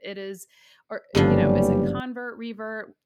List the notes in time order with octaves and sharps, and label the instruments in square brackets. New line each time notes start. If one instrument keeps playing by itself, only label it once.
[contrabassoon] F#1 [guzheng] G2 D3 F3 [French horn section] G3 B3 C#4